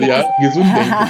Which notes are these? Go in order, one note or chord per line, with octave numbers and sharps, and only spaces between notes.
G#5
A#5
C#5
G5